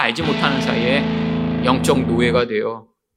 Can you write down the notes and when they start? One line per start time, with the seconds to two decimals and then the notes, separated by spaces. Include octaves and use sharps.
0.21 E2 A3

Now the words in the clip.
알지 못하는 사이에 영적 노예가 되어